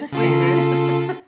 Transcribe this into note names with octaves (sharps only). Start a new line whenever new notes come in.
C#3 F4 A4